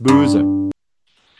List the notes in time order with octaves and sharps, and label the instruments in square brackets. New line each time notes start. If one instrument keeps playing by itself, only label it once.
[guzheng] G2